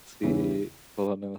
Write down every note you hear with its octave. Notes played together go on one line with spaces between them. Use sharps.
E2 C#3 E3